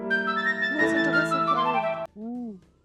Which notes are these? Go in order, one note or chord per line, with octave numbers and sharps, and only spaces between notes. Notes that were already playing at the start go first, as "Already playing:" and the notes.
Already playing: G3 A#3 E4
G6
E6
A6
A#6
A6
E3 A3 E4 A#6
A6
F6
E6
D6
C6
A5
G5
E5